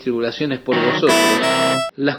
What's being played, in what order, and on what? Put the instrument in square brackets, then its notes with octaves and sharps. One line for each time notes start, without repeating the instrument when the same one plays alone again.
[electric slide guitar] D#3 F#3
[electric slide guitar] F#3 A3 B3 [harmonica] E4
[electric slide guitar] C3 E3 A#4 [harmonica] E5